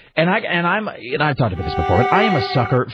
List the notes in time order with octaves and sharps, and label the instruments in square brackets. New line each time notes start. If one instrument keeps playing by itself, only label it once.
[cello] G4 F#5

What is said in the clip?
and I and I'm and I've talked about this before, but I am a sucker